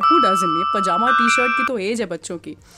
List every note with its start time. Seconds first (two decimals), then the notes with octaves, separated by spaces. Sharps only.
0.01 D6 E6
1.07 D6 F#6 G6
1.26 F#6 D7 E7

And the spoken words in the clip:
Who doesn't? ये pajama t-shirt की तो एज है बच्चों की.